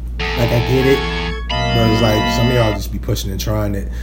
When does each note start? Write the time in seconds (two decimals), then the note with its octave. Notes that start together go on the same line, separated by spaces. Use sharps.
0.20 E2 A4
0.81 C#6 G#6
1.51 B2 F#3 A#3 D#5 F5 A5 B5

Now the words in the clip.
like I get it, but it's like some of y'all just be pushing and trying it.